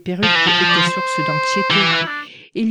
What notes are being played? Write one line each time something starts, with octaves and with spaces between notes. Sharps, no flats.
F3
E3
F3
D5
C5
E3 G4
G4
E4
D4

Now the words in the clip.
perruques étaient source d'anxiété. Il